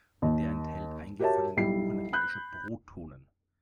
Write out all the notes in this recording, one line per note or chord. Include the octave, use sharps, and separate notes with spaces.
D#2
F#4 G4 A#4 C#5 E5 A5
B1 G3 E4 C7
B5 F#6 G6